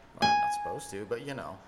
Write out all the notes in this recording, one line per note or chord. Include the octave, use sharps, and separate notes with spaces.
G#5